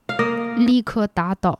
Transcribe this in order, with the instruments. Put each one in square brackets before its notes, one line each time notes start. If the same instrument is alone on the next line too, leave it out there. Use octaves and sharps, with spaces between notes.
[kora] F5
A#3 D#5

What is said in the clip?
立刻打倒。